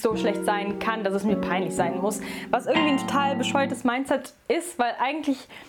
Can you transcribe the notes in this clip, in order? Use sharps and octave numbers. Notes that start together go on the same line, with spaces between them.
F#3 E4 A#4 F5
G4
F#3 A#3 C#4 D4 C#5 E5
C#3 G#3 C4 G4
A2 F#3 A#3 A#5 C6